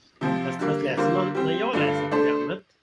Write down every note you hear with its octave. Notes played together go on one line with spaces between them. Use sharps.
C3 F3 C4
D3 G3 A#3
D3 G3 A#3 F4 C5
G3 C4 G4
G2 D3 A3 D4 F4
A3 D4 A4 C5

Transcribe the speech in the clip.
Fast, fast läser man, när jag läser programmet